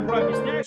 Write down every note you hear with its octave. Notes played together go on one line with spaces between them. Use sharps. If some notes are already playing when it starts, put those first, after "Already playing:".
Already playing: D2 D3 G#3
A#4
D5
C5
A#4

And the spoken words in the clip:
Бруа объясняет,